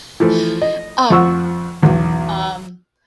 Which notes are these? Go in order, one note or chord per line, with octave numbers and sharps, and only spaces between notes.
E3 F3 A3
D#5
F2 F3 F4 F#5 C#6 E6
B1 E2